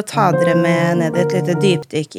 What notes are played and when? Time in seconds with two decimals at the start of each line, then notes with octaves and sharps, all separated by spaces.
0.13 D3
0.33 F3 C5
0.53 F3
0.74 D3
0.93 A#3
1.14 D3 A#4
1.34 D3
1.53 D3 A#4